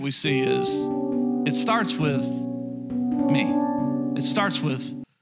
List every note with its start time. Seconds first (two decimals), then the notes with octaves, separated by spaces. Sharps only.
0.24 C#3 G3 A#3 G4
0.46 G4
0.68 D4
0.80 B3
0.91 C#4
1.12 B3
2.01 B2 F#3 B3 C#4
2.90 B3
3.12 D4
3.19 C#4
3.49 D4
3.78 C#3 G3 B3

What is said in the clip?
we see is it starts with me, it starts with